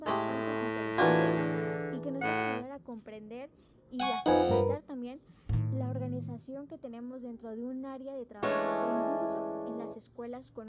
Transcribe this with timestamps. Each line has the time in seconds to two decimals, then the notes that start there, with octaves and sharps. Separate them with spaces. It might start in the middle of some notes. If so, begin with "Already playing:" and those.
0.06 A2 G#3 A3 G4
0.98 E3 D4 F4 F#4 A#4 G#5
1.37 D3 G#4
2.22 A2 F#5
4.00 F#5 G#5 C#6
4.26 F2 D#4 B4 F#5 G#5
4.50 G2 A#4 B4
5.49 A2 D#3
8.43 E3 G#3 A3 C#4 D4